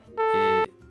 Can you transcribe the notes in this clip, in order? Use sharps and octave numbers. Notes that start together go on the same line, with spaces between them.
A4